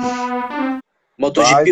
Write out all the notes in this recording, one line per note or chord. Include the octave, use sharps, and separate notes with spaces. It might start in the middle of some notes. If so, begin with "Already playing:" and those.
Already playing: B3
D4
C4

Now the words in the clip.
MotoGP Vai.